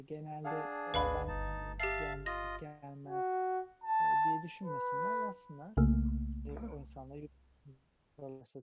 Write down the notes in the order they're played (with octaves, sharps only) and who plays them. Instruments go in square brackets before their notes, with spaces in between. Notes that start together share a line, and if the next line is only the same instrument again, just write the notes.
[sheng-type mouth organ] D4 G#4 [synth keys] F5 F#5 A5
[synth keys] G#1 D2 D#5 [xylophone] B4 F5 B5
[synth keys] G1 [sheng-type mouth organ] D#4 A5
[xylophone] G4 C7 [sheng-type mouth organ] E5 F5 A5
[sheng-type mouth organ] F4 D#5 [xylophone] A#6
[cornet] F#4
A5
B4
[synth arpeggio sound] C2 C#3 A3 A#3